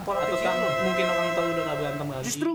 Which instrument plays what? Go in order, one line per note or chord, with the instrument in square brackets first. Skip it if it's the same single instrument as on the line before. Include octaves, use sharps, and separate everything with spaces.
[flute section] C5 E6 [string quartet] E5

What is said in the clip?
pola Atau pikir sekarang lu? mungkin orang tua lu udah nggak berantem lagi? justru